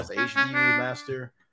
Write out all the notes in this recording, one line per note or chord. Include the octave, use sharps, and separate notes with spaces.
C#4
C#4
D4